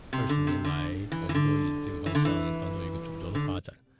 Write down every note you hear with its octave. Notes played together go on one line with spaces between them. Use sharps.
C3
D3
C3
D3
E3
E3
D3
E3
D3
E3
D3